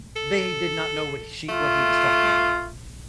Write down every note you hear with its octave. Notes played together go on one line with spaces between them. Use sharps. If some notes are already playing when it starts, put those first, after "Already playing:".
A4
A3 F4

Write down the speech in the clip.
they did not know what he, what he was talking about.